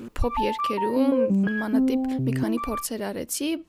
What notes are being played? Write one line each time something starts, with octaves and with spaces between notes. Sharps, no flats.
D6
A5
D6
A#5
C4
C5
G3
G#6
C4
C3
E4
D6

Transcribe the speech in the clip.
փոփ երգերում մանատիպ մի քանի փորձեր արեցի,